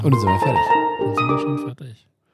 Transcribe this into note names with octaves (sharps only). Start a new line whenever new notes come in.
F4 A#4 C6
A#5
D#4 A4 C5 A5
A#5
A5
D#4 A#4 A#5
D4 G4 A#4
D#6
D4 G4 A#4 D6